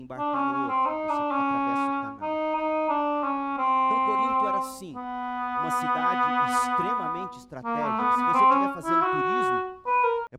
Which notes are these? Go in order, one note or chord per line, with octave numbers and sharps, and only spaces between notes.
D4
C#4
C#4
C4
D#4
D4
C#4
D#4
D#4
D4
C#4
C4
B3
A#3
A3
B3
B3
C4
C#4
E4
F#4
B4
A#4